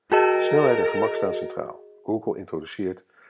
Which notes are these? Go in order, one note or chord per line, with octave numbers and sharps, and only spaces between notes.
F#4 G#4 A#4 D#5